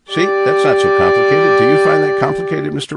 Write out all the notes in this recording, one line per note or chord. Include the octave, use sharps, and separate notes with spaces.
G4 D5